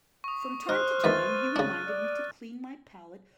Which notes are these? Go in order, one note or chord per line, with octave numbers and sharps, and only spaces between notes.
C#6 D#6
D#4 C5 F6 F#6
E2 D#3 E3 A6 D#7
C#3 D4
D5